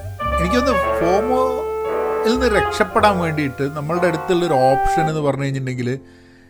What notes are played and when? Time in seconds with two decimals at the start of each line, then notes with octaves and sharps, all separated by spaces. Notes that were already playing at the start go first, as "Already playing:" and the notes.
0.19 D5
0.32 D5
0.45 D5
0.57 D5
0.71 C#5
0.83 A2 F3
1.01 D5
1.19 A4
1.88 E2 B2 G3
2.40 G#4
2.52 G#4
2.65 F4
2.78 F4
2.91 A2 E3 G3
3.95 A#2 F3 F#4
4.47 G4